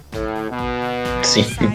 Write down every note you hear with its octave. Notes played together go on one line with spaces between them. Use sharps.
A2
B2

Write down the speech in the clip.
Sim.